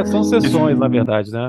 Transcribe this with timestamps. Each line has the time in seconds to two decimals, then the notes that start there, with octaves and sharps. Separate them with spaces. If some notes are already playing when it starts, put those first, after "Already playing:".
Already playing: F#2 G#3 B3
0.10 D#3
0.39 B2
0.68 B2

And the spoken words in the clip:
É, são sessões, na verdade, né?